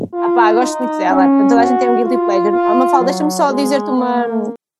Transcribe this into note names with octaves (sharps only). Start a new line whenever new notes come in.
F4
D#4
C#4
F#4
F4
F4
F#3
G#3
A#3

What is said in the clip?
Ah, pá, gosto muito dela, portanto toda a gente tem um guilty pleasure. Ah, Mafalda, deixa-me só dizer-te uma,